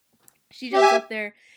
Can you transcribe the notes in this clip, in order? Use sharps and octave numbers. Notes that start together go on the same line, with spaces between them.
G4 E5 G#5